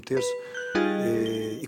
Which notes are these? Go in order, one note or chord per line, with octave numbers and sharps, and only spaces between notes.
B4
F#6 G6
G3 D#4 F4 G#4 D#5 A6
G7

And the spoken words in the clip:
terço e, e